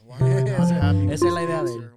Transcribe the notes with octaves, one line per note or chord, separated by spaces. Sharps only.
C3
F3
G2
F4